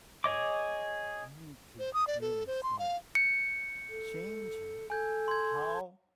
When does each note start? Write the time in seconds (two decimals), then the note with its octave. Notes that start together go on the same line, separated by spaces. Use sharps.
0.24 G#4 C#5 D#5 D6
1.79 C5
1.94 D#6
2.07 D5
2.21 A4
2.47 C5
2.63 C6
2.79 F5
3.15 G6 C#7
3.90 A4
4.90 A4 G#5 G6 G#6
5.28 C6 G#6